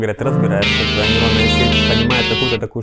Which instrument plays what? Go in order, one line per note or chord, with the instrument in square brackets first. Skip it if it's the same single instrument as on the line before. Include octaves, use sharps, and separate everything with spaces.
[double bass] D3 F3
[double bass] D#2 G#3 [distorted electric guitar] C3
[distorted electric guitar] A4 C5
F4
A3
F#3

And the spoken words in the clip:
говоря, ты разбираешься, твоя нейронная сеть понимает какую-то такую